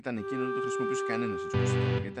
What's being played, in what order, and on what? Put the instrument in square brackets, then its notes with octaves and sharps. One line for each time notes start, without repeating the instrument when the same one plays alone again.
[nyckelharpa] G4
[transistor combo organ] G2 B2